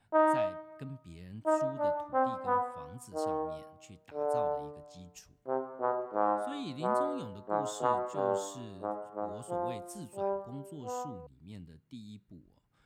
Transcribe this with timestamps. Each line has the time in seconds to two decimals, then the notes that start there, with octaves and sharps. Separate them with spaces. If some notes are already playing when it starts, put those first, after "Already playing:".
0.13 D#4
1.46 D#4
1.79 D4
2.14 C4
2.46 B3
3.14 D#3
4.14 D3
5.47 C3
5.80 B2
6.14 G#2
6.82 B2
7.48 G#2
7.82 B2
8.15 G2
8.82 G#2
9.15 G#2
9.49 F3
10.16 G3
10.83 B3